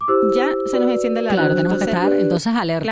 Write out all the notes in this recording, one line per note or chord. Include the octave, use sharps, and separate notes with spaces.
D6
E4 G4 C5 E6
F#4 B4 D5
D4 F#4 C5 F#6
D4 G4 B4 D5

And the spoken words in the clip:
ya se nos enciende la claro, tenemos que estar entonces alerta.